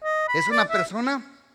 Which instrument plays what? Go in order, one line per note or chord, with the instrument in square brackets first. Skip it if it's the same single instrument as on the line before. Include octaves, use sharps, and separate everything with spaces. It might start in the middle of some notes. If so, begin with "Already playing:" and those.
[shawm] D#5
B5
D5
E5